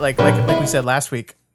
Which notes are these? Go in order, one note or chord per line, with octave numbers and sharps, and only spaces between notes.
A#2 F#3 A#3 D4 G4 B4
G#3 B3 E4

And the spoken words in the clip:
Like like like we said last week,